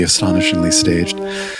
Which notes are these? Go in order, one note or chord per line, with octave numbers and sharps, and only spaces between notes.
D#4
G3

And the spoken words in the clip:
astonishingly staged